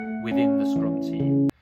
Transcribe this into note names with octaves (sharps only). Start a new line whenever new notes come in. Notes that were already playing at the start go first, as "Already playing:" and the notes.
Already playing: A3 F#5
C#4
E3
C#3